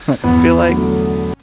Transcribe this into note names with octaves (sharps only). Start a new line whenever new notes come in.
E2 B3
D3 F#3 A3